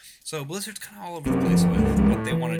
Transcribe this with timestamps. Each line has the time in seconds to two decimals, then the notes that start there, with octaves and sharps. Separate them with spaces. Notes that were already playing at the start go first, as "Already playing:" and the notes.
1.26 F#2 C3
1.47 G1 F2 F3
1.74 C#2 G2 G3 A3
1.95 C2 F2 G3 G#3
2.10 A2
2.31 E3